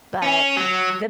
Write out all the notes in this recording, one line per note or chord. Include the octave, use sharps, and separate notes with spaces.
C#4
F#3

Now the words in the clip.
but the